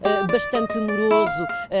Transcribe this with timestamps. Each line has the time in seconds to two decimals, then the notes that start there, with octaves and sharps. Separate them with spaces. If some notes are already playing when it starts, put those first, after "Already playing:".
0.05 G4
0.29 D5
0.55 D#5
0.70 D#5
0.88 D5
1.11 E4
1.26 F5
1.49 F5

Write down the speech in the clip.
bastante moroso